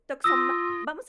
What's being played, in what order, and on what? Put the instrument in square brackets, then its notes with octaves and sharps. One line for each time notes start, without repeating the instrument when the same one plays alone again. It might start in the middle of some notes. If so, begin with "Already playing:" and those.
[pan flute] F4 [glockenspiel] D#6 A#6 [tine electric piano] E6